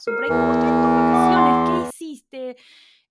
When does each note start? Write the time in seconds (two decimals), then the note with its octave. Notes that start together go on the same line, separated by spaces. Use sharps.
0.07 A#4
0.29 E2 E3
1.13 F#5 D6
1.36 C6